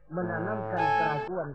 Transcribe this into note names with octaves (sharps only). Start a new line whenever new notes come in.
A2
A4 G#5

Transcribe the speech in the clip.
menanamkan keraguan